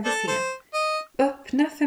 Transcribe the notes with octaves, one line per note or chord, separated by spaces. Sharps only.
C4 D4 A4
A4 C5
D#5